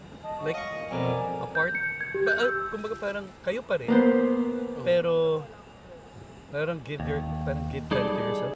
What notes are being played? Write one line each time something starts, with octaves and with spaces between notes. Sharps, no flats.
D#5 A5
F#3 C#6
D#5 F5 C#6
A#2
F2 B2 A#4 D5 G#5
G6
C#7
G#6
G4
G6
E6
A#3 B3 C5
D#2
G3 D#4 G#4 A4 D5